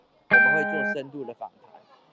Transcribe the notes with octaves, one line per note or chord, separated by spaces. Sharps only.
G#3 G5